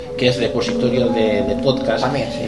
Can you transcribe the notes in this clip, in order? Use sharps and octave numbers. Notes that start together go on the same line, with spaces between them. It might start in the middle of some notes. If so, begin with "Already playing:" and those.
Already playing: B4
G#4
C4
D5
C#4
C4 G#4
B4
A#3
G#4
C4
B3 C5
G#5
E5
C4 G4
C4 C5
C#4 G#5
A4
G5
D5